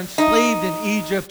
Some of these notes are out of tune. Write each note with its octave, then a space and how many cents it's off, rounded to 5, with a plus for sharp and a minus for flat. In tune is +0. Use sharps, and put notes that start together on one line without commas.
D#4 +5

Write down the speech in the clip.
enslaved in Egypt.